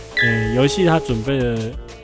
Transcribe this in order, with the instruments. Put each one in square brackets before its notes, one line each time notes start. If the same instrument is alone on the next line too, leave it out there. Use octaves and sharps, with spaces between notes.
[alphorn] G#4 [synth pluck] G#6 A6 B6